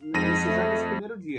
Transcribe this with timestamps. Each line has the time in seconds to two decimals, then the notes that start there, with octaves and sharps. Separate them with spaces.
0.14 F2 G#2 A#6 D#7
0.46 A3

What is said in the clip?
nesse, já nesse primeiro dia.